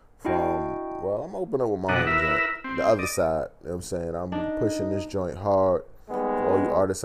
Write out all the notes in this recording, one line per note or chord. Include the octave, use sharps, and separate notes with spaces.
D4 E4 F#4 D#5 G5
F#2 B2 D4 A4 D#5 F#5
E4 A#4 B4 E5
C4
D5 D#5
D4 D#4
D#2 G3 G#3 B3